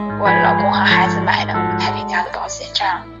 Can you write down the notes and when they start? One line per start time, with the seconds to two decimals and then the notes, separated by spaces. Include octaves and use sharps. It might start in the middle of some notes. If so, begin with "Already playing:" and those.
Already playing: G#3
0.10 G#2
0.25 F3 G#4 B4
0.42 G#2
0.58 G#3
0.75 G#2
0.90 F3 A4 C#5
1.06 G#2
1.22 G#3
1.39 G#2
1.54 F3 F#4 A4
1.70 G#2
1.86 G#3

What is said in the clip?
我老公和孩子买了我们太平家的保险，这样